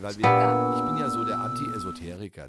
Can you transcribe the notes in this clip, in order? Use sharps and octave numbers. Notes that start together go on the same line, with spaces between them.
A#2 B3 D4 G4 E6